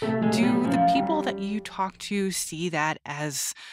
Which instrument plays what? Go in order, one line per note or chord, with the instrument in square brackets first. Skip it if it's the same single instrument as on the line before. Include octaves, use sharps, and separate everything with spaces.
[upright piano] C3 [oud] A3
[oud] G#3
[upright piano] F#3
[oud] G3
[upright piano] F#2 [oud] F3
[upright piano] G3